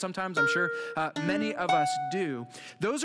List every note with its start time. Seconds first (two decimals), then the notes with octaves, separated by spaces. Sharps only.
0.37 A#4
1.16 D4
1.69 F#5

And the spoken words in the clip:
sometimes, I'm sure uh, many of us do. Those